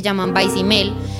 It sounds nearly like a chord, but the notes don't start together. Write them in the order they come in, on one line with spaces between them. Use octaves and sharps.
A#3 C4 F#4 A4 A#4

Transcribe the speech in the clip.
llaman Vice y Mel,